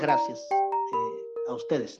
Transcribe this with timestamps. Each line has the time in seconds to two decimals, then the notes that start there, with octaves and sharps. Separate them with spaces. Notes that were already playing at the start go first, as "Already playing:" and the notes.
Already playing: E4
0.09 D5 A#5
0.51 G4 G5
0.72 A#5
0.93 A#4 B5
1.36 A#4